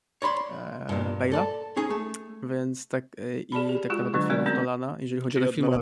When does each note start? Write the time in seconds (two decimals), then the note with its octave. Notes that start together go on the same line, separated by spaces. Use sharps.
0.22 C#5 D5 B5 C6
0.89 G2 A#2
1.32 A4 D5 A5
1.76 C#4 D#4 G#4
1.90 A3
3.52 G#4 D5 A5 B5
3.69 G4
3.90 G#3 F4 F#4 G#4
4.14 D3 F#3 G#3 D4
4.30 G3 G#3 B3 A#4 D5
4.46 A3 C4 C#4 F#4 A#4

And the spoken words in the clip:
e, Bale'a, więc tak e, i tak nawet od filmów Nolana, jeżeli chodzi Czyli o te filmowe